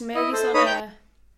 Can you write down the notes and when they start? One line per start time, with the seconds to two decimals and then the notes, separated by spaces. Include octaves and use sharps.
0.15 E4 D#5
0.33 A4 C5
0.54 D#4 B4 C#5 B5 D#6
0.66 G5 G6